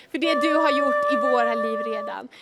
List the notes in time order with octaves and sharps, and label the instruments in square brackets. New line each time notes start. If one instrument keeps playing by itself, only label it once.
[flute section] D5 D6